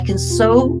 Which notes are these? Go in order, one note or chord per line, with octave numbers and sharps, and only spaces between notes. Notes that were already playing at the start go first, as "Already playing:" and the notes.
Already playing: E2 B2
G4
F4
A3
C4